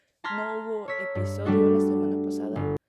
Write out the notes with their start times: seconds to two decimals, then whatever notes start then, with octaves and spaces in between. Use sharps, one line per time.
0.24 A5 A#5 C6 F6 G#6 B6
0.88 C#5 E6 B6
1.15 G2
1.45 G3 A3 D4 F#4 A4
2.56 G1